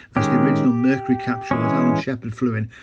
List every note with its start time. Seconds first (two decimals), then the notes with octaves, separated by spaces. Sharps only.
0.17 D#3 G#3 C#4 G4
1.51 E3 G#3 C#4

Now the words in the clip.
as the original Mercury capsule that Alan Shepard flew in